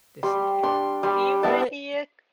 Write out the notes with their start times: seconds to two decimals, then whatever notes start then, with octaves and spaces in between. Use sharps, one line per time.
0.23 G3 C6
0.63 D4 C6
1.03 G3 C6
1.43 B3 E4 A5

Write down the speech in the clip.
ですね。DYDX、